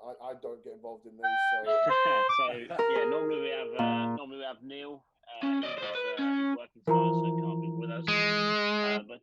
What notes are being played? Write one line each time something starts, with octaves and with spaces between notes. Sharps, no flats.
G5
E5
C5
D6
A#4
G#4
A#2
C#4
D5 D#5
C5 D#5
B4
C#4
E3 F3 A#4 A#5
G#3